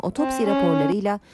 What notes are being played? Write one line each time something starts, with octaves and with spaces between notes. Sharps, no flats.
C4
C#4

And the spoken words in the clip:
otopsi raporlarıyla